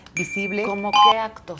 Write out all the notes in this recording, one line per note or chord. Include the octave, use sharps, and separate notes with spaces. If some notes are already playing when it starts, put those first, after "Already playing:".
D7
G#5 C6